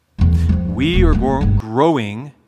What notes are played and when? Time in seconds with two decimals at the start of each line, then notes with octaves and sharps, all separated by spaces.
0.18 E2 D#3
0.49 F3 C#4
0.82 C#2
0.94 D#1 A#3
1.12 A3 A#3
1.41 G1 G#2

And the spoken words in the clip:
We are growing